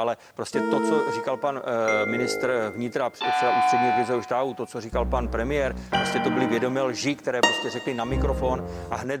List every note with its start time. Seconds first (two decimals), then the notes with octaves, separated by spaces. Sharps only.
0.54 A3 E4 A#4
1.85 G#1 F6 C7
3.22 F#5 A5
4.92 B1
5.92 F#1 G5 F#7
6.25 D#4
7.43 A#5
8.07 C2 D#3 C4
8.41 F2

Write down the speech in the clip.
ale prostě to, co říkal pan uh, ministr vnitra, předseda ústředního krizového štábu, to, co říkal pan premiér, prostě to byly vědomé lži, které prostě řekli na mikrofon a hned